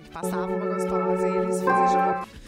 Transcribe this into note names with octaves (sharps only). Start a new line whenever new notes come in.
F#3 A4
G4 C5